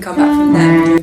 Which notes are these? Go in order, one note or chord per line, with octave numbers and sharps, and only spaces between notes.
D4
E3